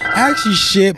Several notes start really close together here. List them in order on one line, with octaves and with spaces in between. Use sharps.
B6 G6 F6 E6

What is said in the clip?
I actually shared.